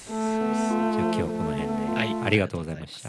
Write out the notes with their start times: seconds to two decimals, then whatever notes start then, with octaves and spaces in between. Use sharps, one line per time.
0.11 A3 A4
0.41 B3
0.71 F4
1.00 F3
1.29 A3 A4
1.59 B3
1.88 F4